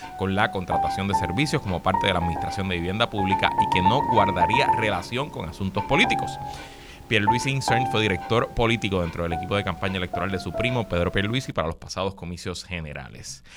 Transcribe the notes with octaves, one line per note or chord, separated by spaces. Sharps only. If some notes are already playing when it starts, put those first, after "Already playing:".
Already playing: F#5
G5
A5
A#5
G#5
G5
G#5
A5
A#5
A5
A#5
A5
A#5
A5
A#5
A5
A#5
A5
A5
G#5
G5
A5
G5
F#5
F5
E5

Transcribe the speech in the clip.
con la contratación de servicios como parte de la Administración de Vivienda Pública y que no guardaría relación con asuntos políticos. Pierluisi Incern fue director político dentro del equipo de campaña electoral de su primo Pedro Pierluisi para los pasados comicios generales.